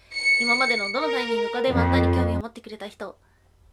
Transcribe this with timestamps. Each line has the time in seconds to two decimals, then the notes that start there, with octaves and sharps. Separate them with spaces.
0.15 C#7
0.99 A#4
1.70 F2